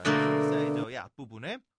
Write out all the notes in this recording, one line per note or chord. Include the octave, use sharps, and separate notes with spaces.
B2 D3 A3 A#3